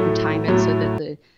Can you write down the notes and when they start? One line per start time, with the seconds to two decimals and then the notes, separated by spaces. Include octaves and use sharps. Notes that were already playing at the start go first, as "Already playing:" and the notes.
Already playing: A2 F#3 A3
0.48 A2 F#3 A3